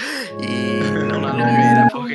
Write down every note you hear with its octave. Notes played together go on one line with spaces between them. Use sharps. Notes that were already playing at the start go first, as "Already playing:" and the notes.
G#2 F3 G#3 C#5
B2 A#3 C#4 G#5